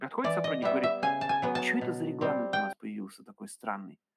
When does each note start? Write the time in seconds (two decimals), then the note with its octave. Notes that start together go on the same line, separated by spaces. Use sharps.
0.24 E3 D5
0.44 D#5
0.62 G3 B3 E5
0.83 E5
1.02 C#3 G#5
1.21 A5
1.29 G#5
1.42 F#3 B3
1.55 A5
1.81 B2
2.21 G3 C4
2.53 G5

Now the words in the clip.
Приходит сотрудник, говорит, а что это за регламент у нас появился такой странный?